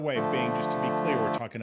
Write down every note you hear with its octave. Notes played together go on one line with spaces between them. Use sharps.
D3 F3 A3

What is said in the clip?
way, Bing, just to be clear, we're talking